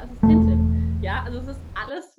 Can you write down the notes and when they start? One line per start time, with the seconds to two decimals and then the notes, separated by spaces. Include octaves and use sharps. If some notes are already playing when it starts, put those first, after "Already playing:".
0.23 E1 A3